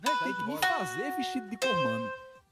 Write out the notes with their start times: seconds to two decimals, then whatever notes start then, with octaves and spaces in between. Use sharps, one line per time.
0.06 B4
0.62 F#4
1.62 C5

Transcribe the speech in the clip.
É, tem que me fazer vestido de Cormano.